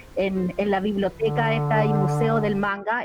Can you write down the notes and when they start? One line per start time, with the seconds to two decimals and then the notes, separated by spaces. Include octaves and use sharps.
1.16 D3